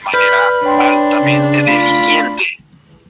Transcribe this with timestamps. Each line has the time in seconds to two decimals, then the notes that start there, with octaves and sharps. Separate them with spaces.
0.14 B4 D5 F6 G6
0.64 D4 C#5 G5 C6
1.22 C#3
1.67 A3 F4 B5 D7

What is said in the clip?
manera altamente deficiente.